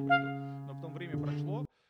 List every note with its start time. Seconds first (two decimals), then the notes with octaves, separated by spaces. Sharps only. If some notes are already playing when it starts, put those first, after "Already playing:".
Already playing: C#3
0.09 F5
1.13 D3